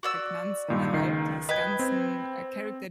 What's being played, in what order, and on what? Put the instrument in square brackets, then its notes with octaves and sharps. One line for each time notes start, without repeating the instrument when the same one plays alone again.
[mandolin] F#4 D5 E6
[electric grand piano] G2 A#2 D#3
C#2 D#3 C7
[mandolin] B4 G5 [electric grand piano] D#5 G#6
[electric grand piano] C4